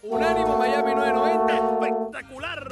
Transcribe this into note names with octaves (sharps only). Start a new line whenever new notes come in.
A3 A#3 F#4